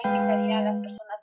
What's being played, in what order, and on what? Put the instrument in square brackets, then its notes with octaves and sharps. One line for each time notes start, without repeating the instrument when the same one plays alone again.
[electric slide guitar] G#3 B4 F5 G5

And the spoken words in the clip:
invitaría a las personas